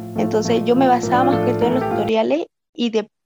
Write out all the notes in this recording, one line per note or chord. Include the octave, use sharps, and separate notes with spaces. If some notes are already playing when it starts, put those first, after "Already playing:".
Already playing: A2 F3
A2 F3 A3
A#2 F3 A3
A#2 F3
A2 F3 A#3
D4
F4
A2 F3 A4
A2 E3 A#4
A4
G4
A2 F4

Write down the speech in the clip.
Entonces yo me basaba más que todo en los tutoriales y de